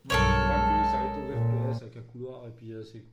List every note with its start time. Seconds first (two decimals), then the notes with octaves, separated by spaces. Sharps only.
0.10 B1 G2 A4 A#4 C#5
0.53 G#3
1.31 A#2